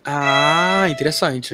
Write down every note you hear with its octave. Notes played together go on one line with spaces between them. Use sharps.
E5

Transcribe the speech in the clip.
Ah, interessante.